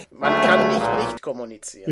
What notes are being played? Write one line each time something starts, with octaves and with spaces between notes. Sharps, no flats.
D2 C#3 F#3 G#3 A3
B1 A#2